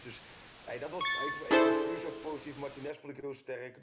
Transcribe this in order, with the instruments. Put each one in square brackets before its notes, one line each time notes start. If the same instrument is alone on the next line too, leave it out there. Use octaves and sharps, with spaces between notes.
[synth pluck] C#6 A6
D4 E4 G#4 A4 C5